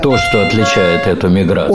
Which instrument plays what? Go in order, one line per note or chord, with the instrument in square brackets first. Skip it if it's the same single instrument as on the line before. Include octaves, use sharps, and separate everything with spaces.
[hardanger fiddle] F5
[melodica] C#5 [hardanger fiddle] F5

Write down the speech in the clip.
то, что отличает эту миграцию.